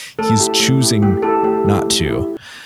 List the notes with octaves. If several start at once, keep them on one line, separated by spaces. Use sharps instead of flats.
A3 A4
E4 G4
A3
E4 G4
A3 G4
E4 G4 A4
A3 G4
E4 G4
A3
E4 G4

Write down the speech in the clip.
He's choosing not to